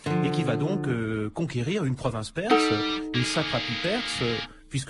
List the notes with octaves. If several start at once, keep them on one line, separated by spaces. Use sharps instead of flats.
D3 F3
G3 D#4 A4 F#5
A#3 G#4